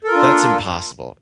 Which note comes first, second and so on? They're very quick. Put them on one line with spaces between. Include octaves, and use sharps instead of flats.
A4 A#4 F4 D4 A#3